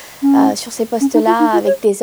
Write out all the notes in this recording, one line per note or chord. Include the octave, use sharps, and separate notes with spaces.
C#4
C#4
D#4
F4
D#4
F4
C#5